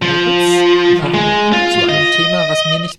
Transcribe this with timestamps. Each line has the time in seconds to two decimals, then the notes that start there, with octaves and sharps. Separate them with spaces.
0.02 F3
1.14 G#3
1.53 F4
1.89 D#5